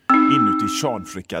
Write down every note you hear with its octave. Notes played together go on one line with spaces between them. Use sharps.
C4 D#4 E6